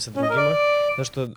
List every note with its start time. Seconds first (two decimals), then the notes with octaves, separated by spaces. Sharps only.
0.16 C#4
0.23 D#5
0.30 A#4
0.36 D5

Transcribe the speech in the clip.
sa drugima, zato što